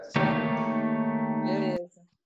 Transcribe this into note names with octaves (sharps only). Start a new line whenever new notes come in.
D#3 A3 A#3 G4 C#5